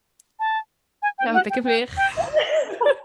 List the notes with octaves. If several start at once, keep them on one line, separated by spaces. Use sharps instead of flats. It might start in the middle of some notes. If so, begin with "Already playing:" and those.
A5
G#5
G5
F#5
G5
G5
G5